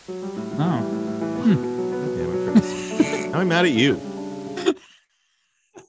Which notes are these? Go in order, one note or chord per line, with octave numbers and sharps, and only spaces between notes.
F#3
G3
A2
A2
E3
G3
A2
A2
E3
B3
B2
B2
F#3
B3
B2
B2
F#3
D4
F#3
F#3
A3
D4
F#3
F#3
A3
D4
C#3
C#3
G3
D4
C#3
C#3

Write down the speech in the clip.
Oh, God damn it, Chris! now I'm mad at you.